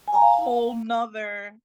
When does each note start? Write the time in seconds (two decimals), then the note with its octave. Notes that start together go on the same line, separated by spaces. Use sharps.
0.08 G#5
0.15 A#5
0.22 F5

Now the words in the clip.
a whole nother